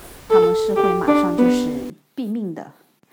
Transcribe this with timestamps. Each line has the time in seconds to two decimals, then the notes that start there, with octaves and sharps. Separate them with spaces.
0.30 A4
0.76 G4
1.07 D4
1.38 B3